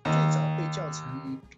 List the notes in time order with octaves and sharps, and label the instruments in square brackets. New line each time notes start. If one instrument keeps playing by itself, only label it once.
[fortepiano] D#2